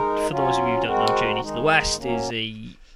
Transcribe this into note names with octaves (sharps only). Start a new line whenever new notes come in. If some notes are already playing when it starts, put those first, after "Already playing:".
Already playing: G#3 D#4 A#4
F#3 C#4 F4
G#3 C4 F#4 A#4
D#3 G#3 D#4
F#3 A#3 C#4